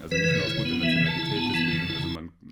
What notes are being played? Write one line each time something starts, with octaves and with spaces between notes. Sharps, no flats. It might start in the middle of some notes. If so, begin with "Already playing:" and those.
E3 B4
B4
C#3
C#5
E4
B3
E3 E5
C#3
A5
E4
A5
B3
E3 A5
C#3
E4